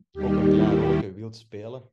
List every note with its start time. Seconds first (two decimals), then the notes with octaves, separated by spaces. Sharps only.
0.14 D#2 D#3 G3 G4
0.54 E4